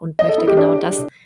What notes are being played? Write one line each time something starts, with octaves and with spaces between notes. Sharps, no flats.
D#5
A4
E4
G4
D4